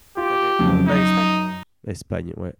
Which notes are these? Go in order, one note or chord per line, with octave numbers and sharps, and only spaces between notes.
F4 G4
F2 C#3 F#3
F#2 D#4